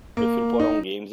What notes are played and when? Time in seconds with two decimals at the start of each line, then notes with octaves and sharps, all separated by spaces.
0.17 A#3
0.60 D#4